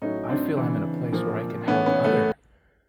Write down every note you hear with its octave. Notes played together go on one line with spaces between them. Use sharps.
A2 F#3 C#4 D#4
C4 D4
C#3 E3
A#2 F3
A2 E3 B3 C#4
B3 C#4
A3 B3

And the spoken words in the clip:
I feel I'm in a place where I can help other,